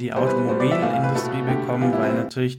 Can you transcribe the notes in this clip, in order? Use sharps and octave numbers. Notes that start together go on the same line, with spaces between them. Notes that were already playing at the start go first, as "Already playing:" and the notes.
C3 E3 G3 B3 C5
B4
B4
B2 G3 B3 C5
D5
E5
A2 E3 A3 F5
F5
B4
B2 A3 A4
D3 A3 G4
C3 E3 G3 B3 F4
E4
C4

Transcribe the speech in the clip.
die Automobilindustrie bekommen, weil natürlich